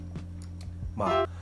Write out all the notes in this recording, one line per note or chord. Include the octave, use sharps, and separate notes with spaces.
F4 G4 E5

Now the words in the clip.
まあ